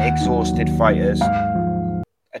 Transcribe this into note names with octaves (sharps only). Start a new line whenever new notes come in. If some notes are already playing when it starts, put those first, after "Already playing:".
Already playing: D#2 F#5
D#3 F#3
D#2
D#3 F#3
G#2 F5
F3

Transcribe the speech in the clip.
exhausted fighters a